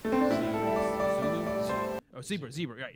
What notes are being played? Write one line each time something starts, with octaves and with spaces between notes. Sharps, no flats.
A3
C4
D4
A2 E4
A4
G3
E5
D5
G3
D5
A2 D5
D5
G3
C5